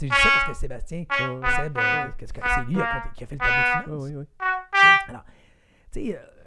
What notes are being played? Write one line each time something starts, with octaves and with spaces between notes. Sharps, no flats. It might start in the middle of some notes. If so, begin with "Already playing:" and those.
C#4
C#4
B3
B3
B3
A#3
B3
F#4
G4